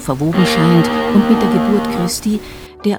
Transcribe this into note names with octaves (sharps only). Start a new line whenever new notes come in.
D#2 A#3